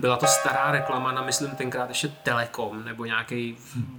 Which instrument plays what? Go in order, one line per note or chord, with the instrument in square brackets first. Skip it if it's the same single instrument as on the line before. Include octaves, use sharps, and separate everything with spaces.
[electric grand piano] C#5 D#5 E5 G5 C#6 D#6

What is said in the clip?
Byla to stará reklama na, myslím, tenkrát ještě Telekom nebo nějaký mm-hmm.